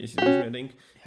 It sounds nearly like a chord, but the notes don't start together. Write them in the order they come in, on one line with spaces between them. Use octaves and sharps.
G4 F#4 C#4